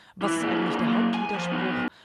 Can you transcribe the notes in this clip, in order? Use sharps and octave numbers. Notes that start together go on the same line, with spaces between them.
E3
A#2 G#3
F#3 A#3
G#5
F3
B3 D#4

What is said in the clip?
was ist eigentlich der Hauptwiderspruch,